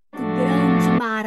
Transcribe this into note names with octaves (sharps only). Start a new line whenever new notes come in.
A2 F3 A3 D4 F#4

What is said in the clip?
do grande mar